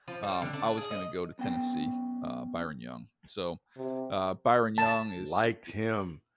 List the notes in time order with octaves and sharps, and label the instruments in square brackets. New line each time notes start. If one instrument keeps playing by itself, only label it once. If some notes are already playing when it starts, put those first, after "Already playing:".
[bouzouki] F3
G3
D3
D4
G#4
D#5
[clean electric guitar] B1 B3 C#4 G5
[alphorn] C3
[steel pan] A5